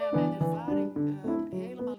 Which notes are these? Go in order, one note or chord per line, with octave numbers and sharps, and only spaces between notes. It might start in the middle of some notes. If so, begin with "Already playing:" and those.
Already playing: D5
E3 B3 D4
E3
G3 D4
D3
A3 C4 E4
F#3
B3